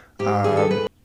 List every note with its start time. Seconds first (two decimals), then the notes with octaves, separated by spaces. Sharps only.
0.19 G#2 G4
0.44 D#3 G3 G#4
0.57 A4
0.71 B4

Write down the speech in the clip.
Um,